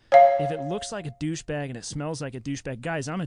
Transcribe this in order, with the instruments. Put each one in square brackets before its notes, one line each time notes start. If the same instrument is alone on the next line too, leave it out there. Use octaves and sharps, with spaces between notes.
[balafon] C#5 F5